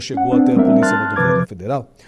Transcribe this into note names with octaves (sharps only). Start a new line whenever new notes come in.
C#4 F#5
B3 C4 D4
G3 A#3 C4 D4 A#4 E5
A5 C6 F6 F#6 A6
C3 F3 B4 D6 G#6